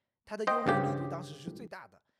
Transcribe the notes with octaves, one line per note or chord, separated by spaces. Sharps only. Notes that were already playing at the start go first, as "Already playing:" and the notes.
C5 D#5 G5
G2 C#3 G4